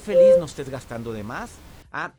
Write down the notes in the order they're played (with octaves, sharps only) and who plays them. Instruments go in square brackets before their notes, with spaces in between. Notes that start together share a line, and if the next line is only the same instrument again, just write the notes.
[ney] C5